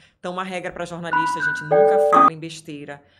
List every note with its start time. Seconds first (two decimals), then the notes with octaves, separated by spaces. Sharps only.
1.12 B5 F#6
1.40 F#6 G6
1.71 A4 D5 G5
2.13 C#4 D6 D#6